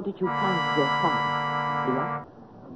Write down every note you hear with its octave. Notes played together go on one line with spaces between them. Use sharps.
D3 A#3 B5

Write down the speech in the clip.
did you find your father, Leo?